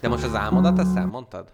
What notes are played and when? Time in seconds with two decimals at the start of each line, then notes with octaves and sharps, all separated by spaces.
0.06 D2
0.52 F#3